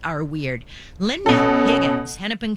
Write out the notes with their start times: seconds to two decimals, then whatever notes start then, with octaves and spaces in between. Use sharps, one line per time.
1.26 B2 C#4 A4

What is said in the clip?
are weird. Linda Higgins, Hennepin